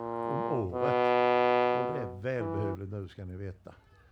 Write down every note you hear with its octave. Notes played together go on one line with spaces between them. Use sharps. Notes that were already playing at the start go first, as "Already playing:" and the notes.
Already playing: A#2
B2
E3